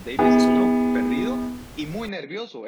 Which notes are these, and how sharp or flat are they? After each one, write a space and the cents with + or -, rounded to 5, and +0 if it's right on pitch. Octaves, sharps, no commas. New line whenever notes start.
B3 +0 E4 -45 G#4 -40